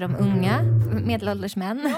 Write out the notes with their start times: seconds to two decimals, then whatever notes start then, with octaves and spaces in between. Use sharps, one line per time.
0.06 C3
0.19 C3
0.30 C3
0.44 A#2
0.56 A2
0.64 A#2
0.71 A2
0.81 G2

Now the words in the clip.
de unga, medelålders män.